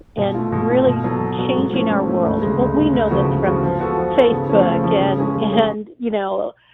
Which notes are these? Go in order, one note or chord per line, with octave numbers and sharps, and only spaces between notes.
B2
A3 F4
B2
A3 F4
B2
F#3 B3 F#4 A4
B2
F#3 B3 F#4 A4
G#2
F3 A3 C#4
G#2
F3 A3 C#4
D2
C#3 G#3
D2
C#3 G#3
D2
C#3 F3 B3 F#4
D2
C#3 F3 B3 F#4
F3
B3 F#4 A4
F3
B3 F#4 A4
C#3
F3 A3 C#4
C#3
F3 A3 C#4
C#3
G#3 C#4 G#4
C#3
G#3 C#4 G#4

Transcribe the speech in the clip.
and really changing our world. Well, we know this from Facebook and and you know